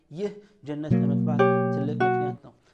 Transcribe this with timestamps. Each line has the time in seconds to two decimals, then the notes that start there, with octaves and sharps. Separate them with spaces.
0.90 B2 F#3 A#3
1.39 G4 C#5
2.00 F#4